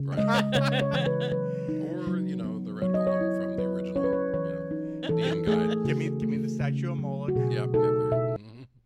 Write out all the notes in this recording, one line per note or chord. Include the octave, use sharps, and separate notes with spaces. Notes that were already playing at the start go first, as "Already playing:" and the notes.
Already playing: C#3
G#3 D#5
C#3 C#5
C#5
E3
B4
F#3 B4
D#4
F#3
B3
F#3 C#5
D#5
C#5
E4
F#3 B4
C#4 C#5
B4
C#5
E3 C#5
D#4
E3 A4
A3 G#4
C#3 F#4
A3
C#3
F#3
F#4
B2 G#4
D#4 A4
B2 E5